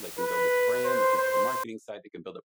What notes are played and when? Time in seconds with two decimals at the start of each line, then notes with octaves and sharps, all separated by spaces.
0.19 B4
0.84 C5
1.17 C5